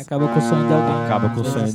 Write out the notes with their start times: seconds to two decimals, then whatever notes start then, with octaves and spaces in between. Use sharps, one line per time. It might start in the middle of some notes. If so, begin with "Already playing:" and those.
0.17 A#2
1.43 C#3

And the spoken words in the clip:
acaba com o sonho de alguém. Acaba com o sonho assim.